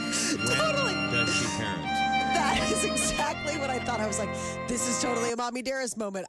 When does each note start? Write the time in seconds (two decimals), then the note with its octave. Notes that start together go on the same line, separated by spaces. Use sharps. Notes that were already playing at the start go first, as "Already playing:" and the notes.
Already playing: A2 F3 A#3 D4 F6
0.37 F2 D#3 G3 D4 F6
0.74 F6
1.10 F6
1.47 A#5
1.83 D#2 D3 F3 A3 C4 G5
2.56 D#5
3.30 F2 C3 F3 A3 F5
4.04 C5
4.76 A#2 F3 C4 D#4 C5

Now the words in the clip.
When Totally. does she parent? That is exactly what I thought. I was like, this is totally a mommy dearest moment.